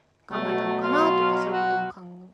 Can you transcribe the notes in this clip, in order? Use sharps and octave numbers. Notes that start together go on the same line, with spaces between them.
B2 F#3 A3
F4
F#4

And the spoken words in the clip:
考えたのかなとかそういうことも考